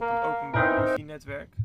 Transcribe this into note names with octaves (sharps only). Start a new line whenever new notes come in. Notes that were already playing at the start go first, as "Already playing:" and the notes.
A#3
E3 C4 D#4 A#4